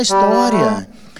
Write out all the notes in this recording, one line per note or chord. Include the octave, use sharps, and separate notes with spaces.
G3
G3
A3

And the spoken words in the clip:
história.